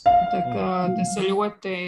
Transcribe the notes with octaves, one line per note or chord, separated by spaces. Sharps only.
F5